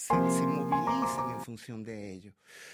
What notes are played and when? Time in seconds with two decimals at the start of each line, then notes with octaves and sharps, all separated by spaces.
0.10 C3 F3 A#3 G#5 C6
0.72 G#5 C6
0.87 A#5 D6
1.02 A#5 D6
1.17 A#5 D6